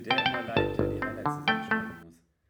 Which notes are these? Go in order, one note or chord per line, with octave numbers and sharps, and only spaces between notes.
C4 G5
A5
G5
C4
G1 A5
G1
C4
D3
A3 G5
A3